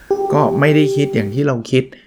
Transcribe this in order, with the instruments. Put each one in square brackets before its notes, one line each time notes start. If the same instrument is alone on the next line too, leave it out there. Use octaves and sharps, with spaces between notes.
[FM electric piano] G4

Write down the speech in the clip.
ก็ไม่ได้คิดอย่างที่เราคิด